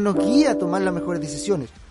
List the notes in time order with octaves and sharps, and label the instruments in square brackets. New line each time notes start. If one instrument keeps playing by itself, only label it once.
[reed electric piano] D4 E4 G4 B4 D5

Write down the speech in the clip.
nos guíe a tomar las mejores decisiones,